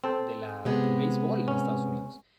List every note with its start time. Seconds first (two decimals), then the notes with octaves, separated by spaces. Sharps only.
0.04 C4 A4 C5
0.65 C3 G#3 B3
1.48 C#4